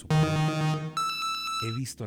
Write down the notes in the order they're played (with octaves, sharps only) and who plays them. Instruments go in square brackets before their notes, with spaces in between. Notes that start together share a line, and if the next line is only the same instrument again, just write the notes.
[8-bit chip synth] D#3
E6